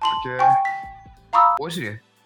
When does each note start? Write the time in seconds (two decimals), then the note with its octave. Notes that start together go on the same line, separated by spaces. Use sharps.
0.02 A5 C6 F#7
0.39 G5 G#5 C#6
0.65 B6
1.33 F5 A#5 B5 C#6 D#6 E6